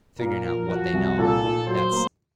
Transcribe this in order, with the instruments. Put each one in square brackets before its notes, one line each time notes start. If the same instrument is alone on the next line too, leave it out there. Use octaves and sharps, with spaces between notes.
[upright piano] A#2 [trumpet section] A#4
[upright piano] F3
[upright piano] F3 [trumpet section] F#4
[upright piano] C2
[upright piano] A#2 [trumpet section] A4
[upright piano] A#2
[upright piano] F#3 [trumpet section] C5
[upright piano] A#3